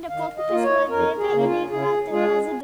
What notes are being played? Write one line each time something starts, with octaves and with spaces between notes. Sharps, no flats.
D#3 F5
D#5
A#3 F4
C#5
F2 A#4
G#4
C#3 A#3
F4
C#3 G#4
G#3 F4 G#4